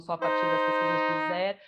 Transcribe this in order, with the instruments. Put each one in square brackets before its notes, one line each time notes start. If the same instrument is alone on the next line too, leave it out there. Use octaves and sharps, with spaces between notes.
[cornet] D#4 [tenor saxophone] C5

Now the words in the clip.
só a partir das pesquisas do ISER,